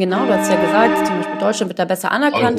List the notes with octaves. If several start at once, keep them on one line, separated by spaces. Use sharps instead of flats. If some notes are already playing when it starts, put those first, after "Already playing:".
G3 D#4 A5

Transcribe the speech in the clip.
genau, du hast ja gesagt, zum Beispiel Deutschland wird da besser anerkannt.